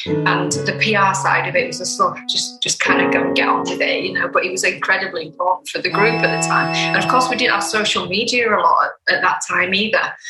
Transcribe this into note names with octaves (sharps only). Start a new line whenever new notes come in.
D#3 D4 D#4 A4 B4
C#3 C#4 B4
B3 B4
B3 C#4 G#4 A#4 C5
E3 E4 F#4 E7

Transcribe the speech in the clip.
and the PR side of it was a sort of just just kind of go and get on with it, you know. But it was incredibly important for the group at the time, and of course we didn't have social media a lot at that time either.